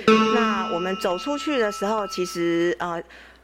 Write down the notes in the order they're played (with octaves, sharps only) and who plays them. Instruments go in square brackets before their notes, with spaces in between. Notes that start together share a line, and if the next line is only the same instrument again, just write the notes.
[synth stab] A3 [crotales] E6 D#7 F7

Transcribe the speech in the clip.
那我们走出去的时候，其实呃。